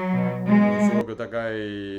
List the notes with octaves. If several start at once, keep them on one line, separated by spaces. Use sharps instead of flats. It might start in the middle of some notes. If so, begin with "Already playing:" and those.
Already playing: F#3
B2
B2 G#3